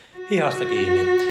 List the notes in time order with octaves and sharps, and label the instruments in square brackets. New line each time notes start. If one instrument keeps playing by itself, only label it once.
[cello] F#4